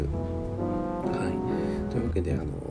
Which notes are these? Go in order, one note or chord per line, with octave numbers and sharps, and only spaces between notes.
B2 E3 F#3 A3
D#3 F3 G3 B3 D#4
E2 C3 F3 F#3 G#3
G2 E3 G#3
A#2 B3